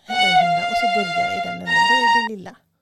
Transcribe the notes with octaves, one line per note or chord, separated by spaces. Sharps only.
F#5
F5
A#5